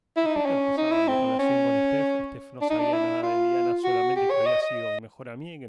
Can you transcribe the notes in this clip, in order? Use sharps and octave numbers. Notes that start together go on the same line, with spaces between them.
E4
D#4
D4
C#4
D#4
E4
C4
C#4
D4
D#4
D4
E4
F4
F#4
G4
C#5
D#5
D#5